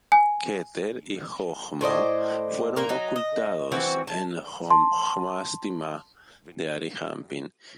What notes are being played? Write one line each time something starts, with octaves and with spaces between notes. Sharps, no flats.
G#5
A2 C5 D5 D#5
A#2 A#3 A#4
F#3 D#4
D#5
E3 C4 F#4
A5
A5 C6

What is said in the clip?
Keter y Jochma fueron ocultados en Jochma de Arihampin,